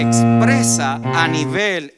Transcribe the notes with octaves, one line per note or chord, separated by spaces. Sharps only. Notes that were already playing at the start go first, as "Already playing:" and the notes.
Already playing: A#2
C3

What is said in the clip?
expresa a nivel